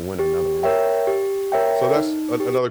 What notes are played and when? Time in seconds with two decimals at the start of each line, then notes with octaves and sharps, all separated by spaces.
0.19 G4
0.63 A#4 C#5 E5 G5
1.07 G4
1.52 A#4 C#5 E5 G5
1.96 D#4
2.40 G4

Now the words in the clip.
win another ring? So that's a, another